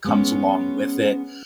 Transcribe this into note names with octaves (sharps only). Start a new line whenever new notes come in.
G#3 B3 C#4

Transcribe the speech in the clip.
comes along with it